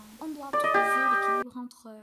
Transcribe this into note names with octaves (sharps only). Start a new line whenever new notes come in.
D5
D#5
G4